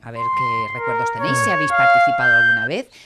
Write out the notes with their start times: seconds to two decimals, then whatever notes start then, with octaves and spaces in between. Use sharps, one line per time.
0.18 C6
0.79 A#4
1.21 C#5
1.71 F5
2.21 G6